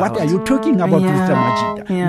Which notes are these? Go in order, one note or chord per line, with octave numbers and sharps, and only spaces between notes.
A3
F#3
G#3 E5 A#5 C6